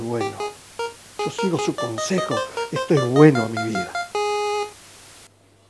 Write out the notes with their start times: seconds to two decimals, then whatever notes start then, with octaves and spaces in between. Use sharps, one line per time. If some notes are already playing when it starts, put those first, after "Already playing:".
0.21 G4
0.40 G#4
0.79 A#4
1.19 G#4
1.39 A#4
1.59 G#4
1.78 D5
1.98 D#5
2.18 D#5
2.31 D5
2.37 C5
2.57 A#4
2.76 C5
2.97 D5
3.16 D#5
3.35 F5
3.56 F5
3.75 F5
3.95 F5
4.15 G#4